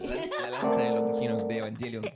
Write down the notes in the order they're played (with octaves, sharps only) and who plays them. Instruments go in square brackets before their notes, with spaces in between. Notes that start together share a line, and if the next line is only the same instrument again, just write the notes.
[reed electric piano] F#4
A3 C4 A4 A#4 D5 F#5